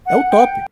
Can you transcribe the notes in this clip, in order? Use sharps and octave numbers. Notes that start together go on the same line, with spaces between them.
F#5
G5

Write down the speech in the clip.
É o top.